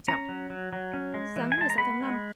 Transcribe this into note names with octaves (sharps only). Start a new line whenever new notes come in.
C#4 A#5
F#3
F#3
F#3
C#4
G#3
E3
G#5
G#3 A5
A#5
B3 B5
G#3